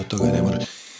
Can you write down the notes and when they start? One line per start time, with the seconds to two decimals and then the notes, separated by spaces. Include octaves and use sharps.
0.20 B2 G3 A#3 D4